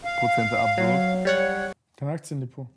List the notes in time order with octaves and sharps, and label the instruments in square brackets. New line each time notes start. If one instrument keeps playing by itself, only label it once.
[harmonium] F5
[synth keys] F#3
G3 C#5 F#5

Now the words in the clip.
Prozente abwirft. Dein Aktiendepot.